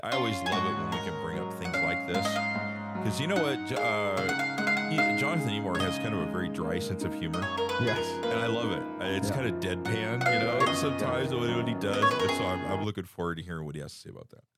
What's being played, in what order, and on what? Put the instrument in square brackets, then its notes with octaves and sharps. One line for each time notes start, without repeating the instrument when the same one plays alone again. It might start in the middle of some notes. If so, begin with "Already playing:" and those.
[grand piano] C#4 [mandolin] F4
[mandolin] G#4
[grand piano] G#2 [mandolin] F#4
[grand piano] G#2 [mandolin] A#4
[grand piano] F#3
[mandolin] F#5
[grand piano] C#4 [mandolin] F5
[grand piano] G#2 [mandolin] F5
[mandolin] D#5
F5
[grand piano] G#2
F#3
[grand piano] D#4 [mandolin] F#5
[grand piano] G#4 [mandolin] F5
[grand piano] C#3 [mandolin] F5
[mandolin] F#5
F5
[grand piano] G#3 [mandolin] F#5
[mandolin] F5
F#5
[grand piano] D#4 [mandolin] F5
[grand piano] G#4
[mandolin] C#5
[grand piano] C#3 [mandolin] D#5
[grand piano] G#3
A#3
D#4
[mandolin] D#5
[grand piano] F#2 [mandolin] C#5
[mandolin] A#4
B4
[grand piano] F3 [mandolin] G#4
[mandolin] A#4
[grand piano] A#3 [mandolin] B4
[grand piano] D#4
F#2
F3
[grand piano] F#3 [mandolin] F#5
[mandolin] F#5
[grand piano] B3 [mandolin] F5
[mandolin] C#5
[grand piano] F#2 [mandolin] D#5
[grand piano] D#3
F#3
B3
[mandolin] D#5
C#5
B4
A#4
[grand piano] F#2 [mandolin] G#4
[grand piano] D#3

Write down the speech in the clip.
I always love it when we can bring up things like this because you know what, uh, Jonathan Emord has kind of a very dry sense of humor. Yes. And I love it. It's Yeah. kind of deadpan, you know, Right. sometimes when, when he does. And so I'm, I'm looking forward to hearing what he has to say about that.